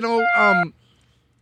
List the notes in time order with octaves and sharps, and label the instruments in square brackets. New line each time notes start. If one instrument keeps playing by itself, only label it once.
[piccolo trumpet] F5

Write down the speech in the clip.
know, um,